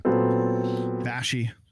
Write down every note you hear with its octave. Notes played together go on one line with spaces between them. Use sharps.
A#2 F#3 B3 C4 A4